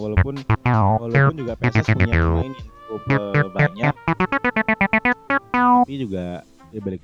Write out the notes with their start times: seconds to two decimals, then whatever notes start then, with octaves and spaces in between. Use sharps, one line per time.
0.17 F#2
0.49 A2
0.66 B2
0.74 A2
0.82 G2
0.90 A2
1.15 C#3
1.64 B2
1.75 A2
1.88 A2
2.00 F#2
2.12 E2
3.10 C#3
3.34 D3
3.59 D3
3.83 D3
4.08 E3
4.20 F#3
4.32 C#4
4.44 B3
4.56 A3
4.68 A3
4.81 G3
4.93 A3
5.05 B3
5.30 C#4
5.54 B3